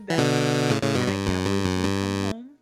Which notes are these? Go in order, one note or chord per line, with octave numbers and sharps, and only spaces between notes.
E3
B2 D3
A2 C#3
A2 C#3
G2 B2
G2
F#2
G2
F#2
G2